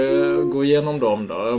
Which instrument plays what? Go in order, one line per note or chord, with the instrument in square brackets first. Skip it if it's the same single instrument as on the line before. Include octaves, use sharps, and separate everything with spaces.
[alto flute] F4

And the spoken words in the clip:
eh, gå igenom dem då?